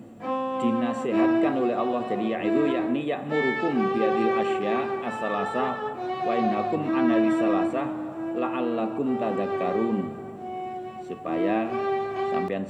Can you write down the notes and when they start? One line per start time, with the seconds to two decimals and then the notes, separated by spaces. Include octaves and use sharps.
0.21 C4
1.10 E4
1.54 F#4
2.42 E4
3.30 A4
3.75 G4
4.63 G4
5.07 A4
5.95 F#4
6.84 E4
7.72 D#4
8.16 E4
9.05 G4
10.38 F#4
11.26 E4
11.69 G4
12.14 G4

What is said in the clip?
dinasehatkan oleh Allah jadi ya'idzu yakni ya'murukum biadil asya asalasa wa innakum analisalasa la'allakum tadhakkarun supaya sampean